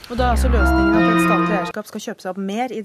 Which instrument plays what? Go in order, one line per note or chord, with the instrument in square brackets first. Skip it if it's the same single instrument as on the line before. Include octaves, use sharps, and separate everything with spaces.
[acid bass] C2
[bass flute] E4 [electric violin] F5 F6
[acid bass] F3 [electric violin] D#6 A#6
[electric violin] A#4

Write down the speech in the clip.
Og Da er altså løsningen at et statlig eierskap skal kjøpe seg opp mer i